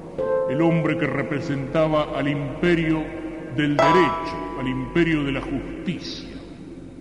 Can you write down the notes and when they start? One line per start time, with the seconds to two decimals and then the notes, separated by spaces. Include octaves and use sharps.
0.19 A4 C5
3.79 E3 E5